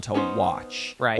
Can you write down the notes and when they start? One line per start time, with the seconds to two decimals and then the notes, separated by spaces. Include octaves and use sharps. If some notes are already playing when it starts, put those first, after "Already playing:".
0.14 B3 C#4 D#4 B4 C5